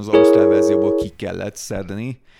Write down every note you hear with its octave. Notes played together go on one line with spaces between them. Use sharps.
E4 G#4 A#4 C#5